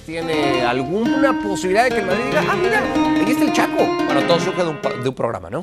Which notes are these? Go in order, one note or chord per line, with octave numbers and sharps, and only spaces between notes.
C4
D#4
F4
F4
D#4
A#3
G#3
F3
G#3
G#3
A#3
C4
D#4
D#4
C4
D#4
D#4
D#4
F4
D#4
F4
D#4
C4
G#3
F3
G#3
G#3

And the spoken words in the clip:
¿Tiene alguna posibilidad de que el Madrid diga, ah, mira, ahí está el Chaco? Bueno, todo surge de un, pa- de un programa, ¿no?